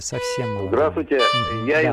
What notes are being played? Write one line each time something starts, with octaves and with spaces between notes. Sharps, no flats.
B4
D5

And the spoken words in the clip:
Совсем мало. Здравствуйте. Угу. Я да.